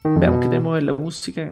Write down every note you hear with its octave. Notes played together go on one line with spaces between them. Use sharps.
D#3
F2
B2